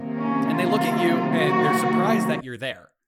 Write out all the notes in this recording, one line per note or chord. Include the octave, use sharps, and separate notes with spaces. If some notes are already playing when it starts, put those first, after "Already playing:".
Already playing: C3 D#3 F#3 A#3
C#4
F4
F#4